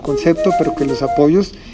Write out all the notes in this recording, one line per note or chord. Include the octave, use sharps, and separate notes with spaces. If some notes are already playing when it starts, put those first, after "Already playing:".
G#4
E4
D#5
F5
E4
D#4
A#4
F5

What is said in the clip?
concepto, pero que los apoyos,